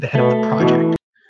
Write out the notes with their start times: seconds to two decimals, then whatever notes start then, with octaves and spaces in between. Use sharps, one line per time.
0.15 B2 A3
0.60 B2 E3